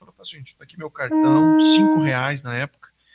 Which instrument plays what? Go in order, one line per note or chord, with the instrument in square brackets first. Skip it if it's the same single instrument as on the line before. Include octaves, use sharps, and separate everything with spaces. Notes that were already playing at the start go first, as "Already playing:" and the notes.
[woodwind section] D#4